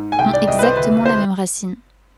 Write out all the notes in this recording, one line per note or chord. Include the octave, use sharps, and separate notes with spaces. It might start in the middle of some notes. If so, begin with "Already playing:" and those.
Already playing: G#2
G#5
C2 G5
D5
C2 D#5
B4
C5
D2 B4
C5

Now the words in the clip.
ont exactement la même racine.